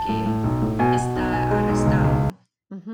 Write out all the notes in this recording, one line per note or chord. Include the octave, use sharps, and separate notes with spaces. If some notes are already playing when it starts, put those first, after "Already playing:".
Already playing: A5
A2
A2
B1
A2
B2 G#5
B2
B1
B2 G#5
G#3
B1
C#2
C#2